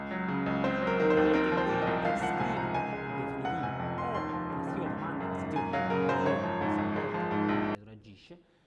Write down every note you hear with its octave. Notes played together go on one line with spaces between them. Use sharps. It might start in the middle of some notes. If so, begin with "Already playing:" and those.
Already playing: C#2
F#3
C#3
C#2
C4 C5
F#3
A#4
D#3
C5
D#2
C4 A#4
F3
C5
A#2
D#5
C2
C#2 F5
F3 F#5
C3 G#5
C#2 A#5
C#2 G#5
G#3
C#3
C#2
F1 F#5
C3 G#5
F2
F1 C6
D#2 C6
F3
C#3
D#2
G#1
C#3
F#2
G#1
F#2 G#5
F#3 F5
C#3 A#4
F#2 C5
G#1 C#5
F3
G#2
G#1
G#3
F3
G#2
A#1